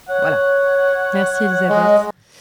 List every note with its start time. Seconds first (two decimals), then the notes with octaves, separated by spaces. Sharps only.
0.09 C#5 F#5
1.69 G#3 D#5